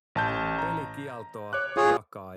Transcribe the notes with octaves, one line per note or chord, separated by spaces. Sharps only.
A1 A5 G6
A#5
C#5 D6 F#6
F4 G#4 C#5